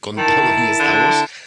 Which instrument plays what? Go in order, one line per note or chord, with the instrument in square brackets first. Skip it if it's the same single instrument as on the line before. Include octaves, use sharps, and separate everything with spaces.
[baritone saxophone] D#3 [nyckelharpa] E4 A5
[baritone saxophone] D3